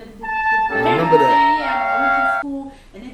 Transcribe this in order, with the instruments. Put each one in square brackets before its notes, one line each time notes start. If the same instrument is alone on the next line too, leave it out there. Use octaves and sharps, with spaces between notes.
[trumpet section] A5
A#3 C#4 G4 A4 A5
E5 A#5
C#5 E5 F5 G5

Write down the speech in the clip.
The, the, the I parents were saying, "Yeah, I went to the school and they're